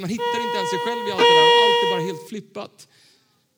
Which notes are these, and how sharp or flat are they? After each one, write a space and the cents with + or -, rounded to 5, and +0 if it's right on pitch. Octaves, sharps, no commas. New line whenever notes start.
A#4 +45
A#4 +30